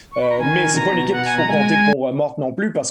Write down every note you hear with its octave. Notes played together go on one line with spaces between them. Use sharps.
C#6
B5
A#5
D#3 G#5
B2 A#5
F#5
G#5
A#5
G#3 G#5